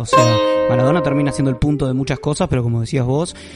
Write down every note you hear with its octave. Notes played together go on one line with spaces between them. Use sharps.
D#4 C5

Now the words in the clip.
O sea, Maradona termina siendo el punto de muchas cosas, pero como decías vos,